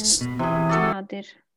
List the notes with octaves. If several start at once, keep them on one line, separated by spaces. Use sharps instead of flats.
B2
C3 E3 G#4
F#4 A4 D5